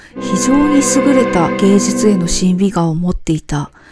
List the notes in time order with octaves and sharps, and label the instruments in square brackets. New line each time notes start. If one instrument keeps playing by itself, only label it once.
[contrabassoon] C2 [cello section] B3 C5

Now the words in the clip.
非常に優れた芸術への審美眼を持っていた